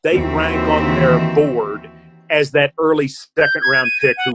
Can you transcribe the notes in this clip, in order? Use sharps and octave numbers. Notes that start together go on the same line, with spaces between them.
D#2 E3 C4 F#4 E5
G6
G#6
D#7
D#7
F#5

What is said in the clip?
they rank on their board as that early second round pick who